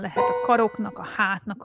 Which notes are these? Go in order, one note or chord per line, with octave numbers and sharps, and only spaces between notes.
B4 F#5 A#5 C6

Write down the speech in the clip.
lehet a karoknak, a hátnak,